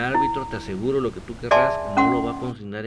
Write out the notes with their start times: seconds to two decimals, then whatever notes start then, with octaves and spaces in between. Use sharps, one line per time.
0.15 E4
1.51 G#4 D5 E5 G#5 A5 C6
1.97 C#4 F#5 C6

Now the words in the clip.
árbitro, te aseguro lo que tú querrás, no lo va a consignar